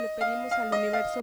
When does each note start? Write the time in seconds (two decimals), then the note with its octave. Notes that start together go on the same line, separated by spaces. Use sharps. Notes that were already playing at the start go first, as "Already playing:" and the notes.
Already playing: D#5
0.21 F5
0.51 F5
0.72 D#5
0.93 F5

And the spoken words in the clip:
le pedimos al universo